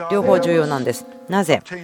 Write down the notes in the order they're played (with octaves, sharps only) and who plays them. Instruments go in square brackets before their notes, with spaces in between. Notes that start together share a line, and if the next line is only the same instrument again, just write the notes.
[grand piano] A#3 B3 C#4 C5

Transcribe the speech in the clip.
両方重要なんです。なぜ？